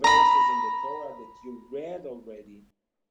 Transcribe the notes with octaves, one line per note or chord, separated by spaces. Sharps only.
A#5 B5